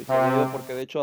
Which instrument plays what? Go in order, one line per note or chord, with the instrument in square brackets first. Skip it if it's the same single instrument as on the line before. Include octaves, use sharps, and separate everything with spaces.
[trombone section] C3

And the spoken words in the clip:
y se había ido porque de hecho